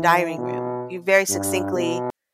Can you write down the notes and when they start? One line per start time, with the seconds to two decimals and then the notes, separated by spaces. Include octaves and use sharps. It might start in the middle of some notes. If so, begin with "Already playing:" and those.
Already playing: E3
0.38 B2
1.30 G2
1.75 B2